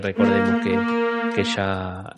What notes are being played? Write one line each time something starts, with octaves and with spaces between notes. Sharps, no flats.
A#3
A#3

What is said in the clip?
recordemos que, que ya,